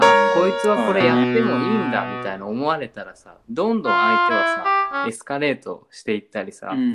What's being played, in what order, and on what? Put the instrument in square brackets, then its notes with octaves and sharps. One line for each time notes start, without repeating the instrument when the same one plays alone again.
[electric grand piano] A#4 C#5 A#5
B2
[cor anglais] F4
E4
G4
C#4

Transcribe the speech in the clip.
あこいつはこれやってもいいんだみたいな思われたらさどんどん相手はさエスカレートしていったりさ、うんうん。